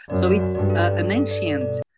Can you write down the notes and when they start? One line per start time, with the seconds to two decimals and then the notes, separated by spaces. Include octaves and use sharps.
0.09 F#2 D5
0.25 F#4
0.40 F#4
0.55 G2 D5
0.70 A4
0.85 D5
1.00 A4
1.16 A4
1.31 D5
1.46 B2 A4
1.61 D5